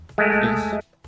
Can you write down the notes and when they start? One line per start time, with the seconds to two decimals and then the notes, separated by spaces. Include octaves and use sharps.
0.18 G#3 A3